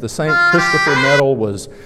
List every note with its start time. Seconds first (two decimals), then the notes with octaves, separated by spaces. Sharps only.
0.27 F4
0.51 F4
0.58 G4
0.88 B4
0.97 C5
1.04 B4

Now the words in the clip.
The St. Christopher medal was